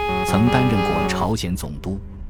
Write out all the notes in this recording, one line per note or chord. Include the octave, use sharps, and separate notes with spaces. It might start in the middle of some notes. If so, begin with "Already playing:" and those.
Already playing: G#4
F#2 F#3
F#2 F#3
G2 G3 G#4
G#4
F#2 F#3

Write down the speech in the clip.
曾担任过朝鲜总督。